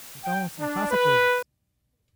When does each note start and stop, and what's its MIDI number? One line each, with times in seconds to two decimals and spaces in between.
0.24 0.47 79
0.59 0.88 62
0.91 1.39 71